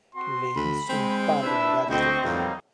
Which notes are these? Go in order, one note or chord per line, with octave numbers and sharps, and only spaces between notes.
C4 F#4 C6
D2 B5
G#3 C4 G5
D4 E4 B4 E5 E6
D2 C4 C5 D#5 G5 C#6
F2 F#3 G3 A#3 D#4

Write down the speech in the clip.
le hizo un par de miradas de fuego.